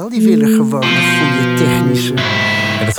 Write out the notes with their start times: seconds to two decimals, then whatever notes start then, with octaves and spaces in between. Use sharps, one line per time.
0.16 A3
0.83 B2 F3
2.17 G#2 E4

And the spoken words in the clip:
wel, die willen gewoon een goede technische. En dat